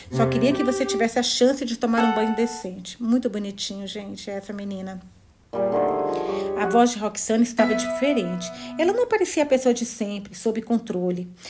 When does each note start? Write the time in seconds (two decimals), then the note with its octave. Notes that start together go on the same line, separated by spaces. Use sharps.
0.13 C3
0.53 G4
1.97 A4 F#5
5.53 A#2 G3 G#4
5.72 D3 D#3 A3 C5
5.91 G#4
6.07 F3 D#5
6.27 G3 G4 C#5
6.64 F#4
7.59 B3 E5 B6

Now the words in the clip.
Só queria que você tivesse a chance de tomar um banho decente. Muito bonitinho, gente, essa menina. A voz de Roxane estava diferente. Ela não parecia a pessoa de sempre, sob controle.